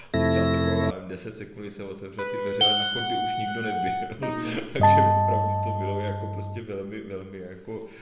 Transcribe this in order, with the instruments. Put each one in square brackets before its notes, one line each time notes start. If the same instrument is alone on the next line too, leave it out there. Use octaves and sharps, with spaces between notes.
[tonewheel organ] F2 C3 A3 E4 A#6
[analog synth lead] B4
[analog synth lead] F#5 [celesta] G7
[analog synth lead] D#4
[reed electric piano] G2 D#5 A5